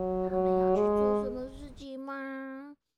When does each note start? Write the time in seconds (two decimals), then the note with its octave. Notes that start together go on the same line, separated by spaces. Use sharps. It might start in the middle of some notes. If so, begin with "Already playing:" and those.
Already playing: F#3
0.31 F#3
0.76 G#3